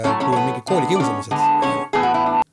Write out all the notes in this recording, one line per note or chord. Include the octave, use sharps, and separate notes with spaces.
A2 F#3 A3 C#4 C#5
C#4 C#5
C#5
B3 B4
D3 G#3 B3
D5
C#4 C#5
D3 G#3 B3
C#4 C#5
A2 E3 B3 G#4
F#4
E4
D4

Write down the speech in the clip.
kui on mingi koolikiusamised, on